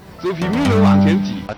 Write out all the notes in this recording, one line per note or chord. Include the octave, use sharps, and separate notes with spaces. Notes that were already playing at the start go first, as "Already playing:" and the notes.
E2
E2
G2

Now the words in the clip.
就拼命的往前挤。